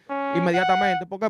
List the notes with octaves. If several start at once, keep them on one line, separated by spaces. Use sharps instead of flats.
C#4
F#5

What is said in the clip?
Inmediatamente, ¿por qué?